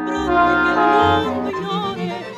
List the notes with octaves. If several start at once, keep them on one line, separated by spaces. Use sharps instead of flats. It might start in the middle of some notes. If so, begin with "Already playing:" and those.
Already playing: C#3 F#3 B3 D#4
F4
F4 G#4
C#3 F#3 B3 D#4